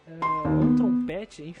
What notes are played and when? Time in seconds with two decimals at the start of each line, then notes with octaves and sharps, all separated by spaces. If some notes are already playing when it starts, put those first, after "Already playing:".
0.22 C6
0.45 D#2
0.61 B3